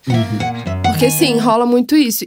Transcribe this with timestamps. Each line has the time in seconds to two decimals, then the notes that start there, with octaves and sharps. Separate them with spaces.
0.10 F#5
0.14 A#3 E5
0.40 A#2 F#5
0.66 F#2 E5
0.84 F#5
0.93 D#3
1.01 G#5
1.19 B3